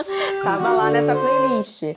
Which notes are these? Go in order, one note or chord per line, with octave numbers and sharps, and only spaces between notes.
G4
F#4
D3
C5